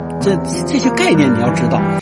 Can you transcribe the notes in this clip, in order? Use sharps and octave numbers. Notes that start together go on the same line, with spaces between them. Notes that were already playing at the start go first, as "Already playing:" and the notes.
Already playing: E2 G#3
C3
F3
A#3
G2
E3
G3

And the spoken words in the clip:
这这些概念你要知道，